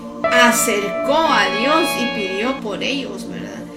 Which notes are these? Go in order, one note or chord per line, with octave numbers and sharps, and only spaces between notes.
D5 E5
C#5 G#5